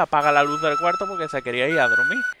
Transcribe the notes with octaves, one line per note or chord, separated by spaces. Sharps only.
E6
F#6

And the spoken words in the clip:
apaga la luz del cuarto porque se quería ir a dormir.